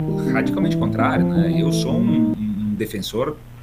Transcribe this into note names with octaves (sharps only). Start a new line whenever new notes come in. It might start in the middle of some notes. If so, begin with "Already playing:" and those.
Already playing: D#3
G3
C3
D4
E3
A2
C4
F3
E3
E3
A3
A#2
D#4